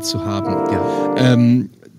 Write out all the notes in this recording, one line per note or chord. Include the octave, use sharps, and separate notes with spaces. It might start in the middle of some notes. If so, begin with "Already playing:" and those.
Already playing: E4
F2 D3 G3 A#3
D4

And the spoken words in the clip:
zu haben. Ja. Ähm,